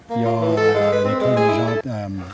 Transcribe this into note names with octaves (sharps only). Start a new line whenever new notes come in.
A#3
F4
E3
A4
G#3
B4
C4
G#3
G#4
E4
A4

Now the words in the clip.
Il y a euh, l'école du Jean- euh,